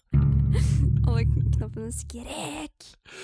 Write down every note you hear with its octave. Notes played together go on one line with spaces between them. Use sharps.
D1 C#2